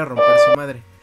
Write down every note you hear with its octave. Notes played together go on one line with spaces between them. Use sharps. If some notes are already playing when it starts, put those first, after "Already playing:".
D5